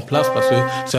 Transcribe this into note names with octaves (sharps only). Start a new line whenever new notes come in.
C4